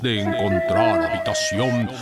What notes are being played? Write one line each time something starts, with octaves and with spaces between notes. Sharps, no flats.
D#5
E4 F#5
E5
F4
E4
D#5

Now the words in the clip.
de encontrar habitación